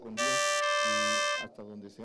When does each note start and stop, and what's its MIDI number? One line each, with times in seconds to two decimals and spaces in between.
0.18 0.58 67
0.18 1.35 74
0.62 1.42 72